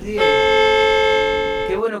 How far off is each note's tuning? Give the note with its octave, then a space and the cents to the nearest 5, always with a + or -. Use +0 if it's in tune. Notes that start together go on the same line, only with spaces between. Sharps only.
A4 -15 C5 +35